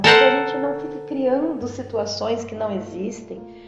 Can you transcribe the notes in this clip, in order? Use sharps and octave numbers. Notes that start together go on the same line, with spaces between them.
A4 A#4 C5 F#5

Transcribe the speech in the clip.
Então, que a gente não fique criando situações que não existem,